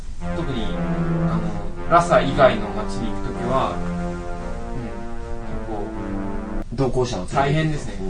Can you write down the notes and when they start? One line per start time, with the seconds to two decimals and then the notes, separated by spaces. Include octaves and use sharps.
0.20 F2 F3
0.71 E2 E3
1.76 F2 F3
2.28 G2 G3
3.32 F2 F3
3.84 F2 F3
4.37 A#2
4.89 A#2
5.41 A2
5.93 G2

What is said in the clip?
特にあのラサ以外の町に行く時はうん結構同行者を大変ですね、うん。